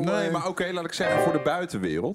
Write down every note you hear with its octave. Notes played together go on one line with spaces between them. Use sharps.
F#4 G4 C5 D5 D#5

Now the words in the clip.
Nee, eh, maar oké, laat ik zeggen, voor de buitenwereld.